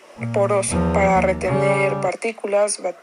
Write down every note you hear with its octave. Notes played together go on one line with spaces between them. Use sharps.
A#2
E2 F3
D#2
C#3 G3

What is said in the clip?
poroso para retener partículas,